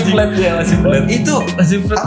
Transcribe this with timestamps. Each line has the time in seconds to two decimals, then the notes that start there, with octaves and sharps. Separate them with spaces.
0.03 G#2 G#3 F#4
0.66 A#2 C#3 E3 F#3 G#3
1.40 F2 D#5